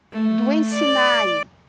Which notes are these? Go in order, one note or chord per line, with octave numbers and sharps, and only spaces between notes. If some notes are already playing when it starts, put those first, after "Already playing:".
A3
D5